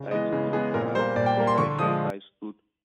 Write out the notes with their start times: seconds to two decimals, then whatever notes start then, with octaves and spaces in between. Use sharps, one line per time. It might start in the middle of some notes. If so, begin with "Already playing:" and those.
Already playing: C#3
0.11 E3 G#3 B3 D#5
0.32 C#3
0.53 E3 G#3 B3 G#4
0.74 A#2 A#4
0.95 G3 A#3 C5
1.16 A#2 D5
1.26 G5
1.37 G3 A#3
1.47 C6
1.58 D3 C#6
1.78 F3 G#3 D#6